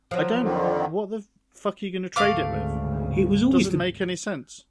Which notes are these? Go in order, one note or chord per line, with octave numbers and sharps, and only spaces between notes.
F3 F#3
F2 D3 D#3
G#1 D2 C#3 A3 F5 D6